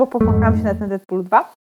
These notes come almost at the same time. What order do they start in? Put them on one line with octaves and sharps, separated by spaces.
A3 F2 G#2